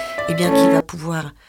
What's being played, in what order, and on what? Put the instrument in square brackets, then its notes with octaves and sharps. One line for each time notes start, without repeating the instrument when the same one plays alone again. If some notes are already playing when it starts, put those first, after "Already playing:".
Already playing: [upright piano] E5
D5
[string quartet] E3 A3 C#4 [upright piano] C#5